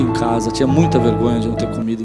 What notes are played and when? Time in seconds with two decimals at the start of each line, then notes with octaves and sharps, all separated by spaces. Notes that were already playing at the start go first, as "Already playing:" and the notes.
Already playing: A1 A2 C#6
0.09 A5
0.68 A1 G#2 G#3 D4 G#5
0.83 G#5
0.99 E5
1.57 G#3 C#4 E5